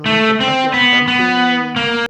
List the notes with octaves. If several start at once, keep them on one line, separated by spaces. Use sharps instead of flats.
A3
C4
B3
B3
A#3